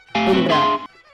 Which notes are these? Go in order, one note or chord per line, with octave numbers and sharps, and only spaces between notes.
A3 G4 F5 G#5
A3 C4 F4 F#4 B4
D4 G#4 E5 F5 B5 C6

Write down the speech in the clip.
என்றார்.